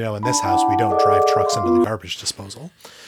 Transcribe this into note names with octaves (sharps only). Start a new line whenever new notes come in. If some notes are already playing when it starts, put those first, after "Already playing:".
D4 A5 B5
E4 F#5 G5 A5 D6
G#4 A4 D5 D#5 F#5 D6
F5 C6 D6
B3 F4